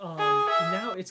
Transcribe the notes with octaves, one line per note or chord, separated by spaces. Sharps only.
G#4
E5